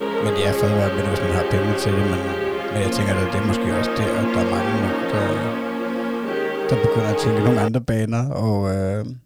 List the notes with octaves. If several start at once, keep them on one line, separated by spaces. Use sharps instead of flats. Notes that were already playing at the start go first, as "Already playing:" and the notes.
Already playing: F3 G#3 C#4 A#4
G#4
G#4
G4
G4
G4
G4
F4
F3 A#3 C#4
D#4
F4
F4
G4
D#4
D#4
D#3 G#3 C#4 G4
A#4
G#4